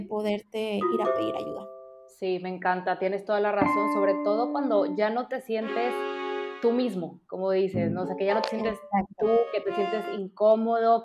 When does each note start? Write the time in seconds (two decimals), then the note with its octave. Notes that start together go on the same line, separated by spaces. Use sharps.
0.81 F4 F#4 D#6
1.05 G4 C5 E5 D6
3.62 D4 C6
5.66 C#4 F#4 G#4
7.74 A2 D#3 G#3 C4
8.03 C#4 G#4 A4
8.29 A#4 C5 C#5 D#5 A5
8.61 D5 C6
9.23 C#5 D#5
9.66 F4 F5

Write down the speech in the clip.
poderte ir a pedir ayuda. Sí, me encanta, tienes toda la razón, sobre todo cuando ya no te sientes tú mismo, como dices, ¿no? O sea, que ya no te sientes tú, que te sientes incómodo,